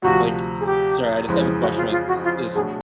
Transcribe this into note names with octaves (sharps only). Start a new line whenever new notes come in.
D2 C3 F3 F#4
G#4
G4
F2 C#3 E3 G#3 C4
F#4
F4
F4
F#4
F4
B2 F#3 A3 D4 G#4